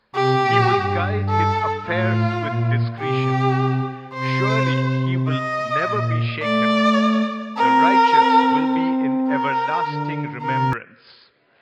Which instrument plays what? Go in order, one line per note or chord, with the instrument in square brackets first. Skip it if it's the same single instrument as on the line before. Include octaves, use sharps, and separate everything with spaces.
[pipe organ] C3 [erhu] G4
[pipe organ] A#2
G2
[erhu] A4
[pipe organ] A2 [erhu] F4
[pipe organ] A#2
[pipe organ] C3 [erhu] G4
[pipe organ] C3 [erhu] C5
[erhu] D#5
[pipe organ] A#2
[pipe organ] A3 [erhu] D5
[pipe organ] C4 [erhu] A#4
[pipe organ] C4
[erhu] A#4
[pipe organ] D3
[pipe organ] C3 [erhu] A#4